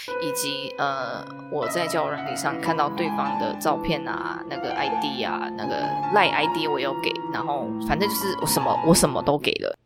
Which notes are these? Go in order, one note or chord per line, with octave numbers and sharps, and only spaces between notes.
C4 B4
C4
C#3
C#3
E5
C#3 D#5
E5
C#3
F#5
F5
E3
B5
G#3
G5
G#5
D4 A5
E3
F3
F3
F5
F#5
G5
G#5
A3 A5
F3
D3 G#5
G#5
C#4 A5
A#5
F4 A#5
E3
E3
A2
C#4 B5
B5
B2 A#5
G#5
A5
F3